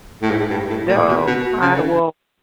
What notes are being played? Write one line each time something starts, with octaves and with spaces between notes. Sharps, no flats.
A2
G#2
G2
A2
A#2
B2
B2
C#3
D3